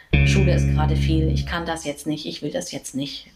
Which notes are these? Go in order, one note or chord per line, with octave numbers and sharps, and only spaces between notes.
C#2 C#3